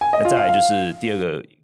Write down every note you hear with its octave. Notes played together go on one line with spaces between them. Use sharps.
G#5
D#5
F4
F5
F5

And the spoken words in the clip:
那再来就是第二个